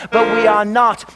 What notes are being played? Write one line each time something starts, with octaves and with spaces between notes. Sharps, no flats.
D3 F3 A#3